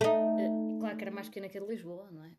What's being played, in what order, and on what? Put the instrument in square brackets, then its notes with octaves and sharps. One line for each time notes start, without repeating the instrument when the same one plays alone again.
[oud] A3 D#4